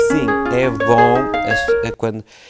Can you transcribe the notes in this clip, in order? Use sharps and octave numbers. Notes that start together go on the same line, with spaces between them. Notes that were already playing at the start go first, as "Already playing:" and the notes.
Already playing: A#4
C#4
G#4
F4
C#4
C#5
G#4
D#4
F5
C#5
A#4